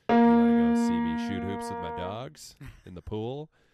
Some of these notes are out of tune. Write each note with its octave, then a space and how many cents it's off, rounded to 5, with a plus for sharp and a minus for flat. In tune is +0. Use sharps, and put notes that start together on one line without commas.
A#3 +10